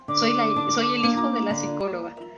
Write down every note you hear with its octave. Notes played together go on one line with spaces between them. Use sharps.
D3 D6
D4
A#3
D3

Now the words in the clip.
Soy, la, soy el hijo de la psicóloga.